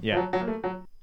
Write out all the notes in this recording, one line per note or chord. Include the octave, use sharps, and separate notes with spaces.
F3
F#3
F#3
A#3
A3
F#3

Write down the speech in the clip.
Yeah.